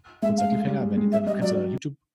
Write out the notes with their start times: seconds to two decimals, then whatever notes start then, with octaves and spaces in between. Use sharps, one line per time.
0.22 G#3 E5
0.37 A3 F5
0.52 G#3
0.67 G3
0.82 G#3
0.97 G#3
1.12 E5
1.26 G3 D#5
1.41 F#3 D5